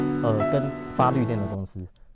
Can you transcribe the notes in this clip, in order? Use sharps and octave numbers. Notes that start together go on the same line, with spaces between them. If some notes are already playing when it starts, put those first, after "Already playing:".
Already playing: D3 F#3 B3
E5
A2 E3 A3